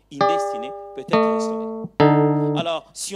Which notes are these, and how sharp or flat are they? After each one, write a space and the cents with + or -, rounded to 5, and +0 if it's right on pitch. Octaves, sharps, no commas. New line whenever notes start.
G4 +45 D5 +0
A3 +20 D#5 -30
D3 +15 D#4 +5 A4 +0